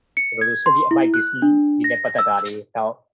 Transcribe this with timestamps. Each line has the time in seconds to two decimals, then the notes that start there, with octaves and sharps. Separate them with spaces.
0.17 C#7
0.41 G#6
0.66 C6
0.91 E4
1.14 F#6
1.42 D4
1.84 A#6
2.19 E6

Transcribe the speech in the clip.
ကျွန်တော်တို့ဆုံးပြအမိုက်ပစ္စည်းဒီနဲ့ပတ်သက်တာတွေနောက်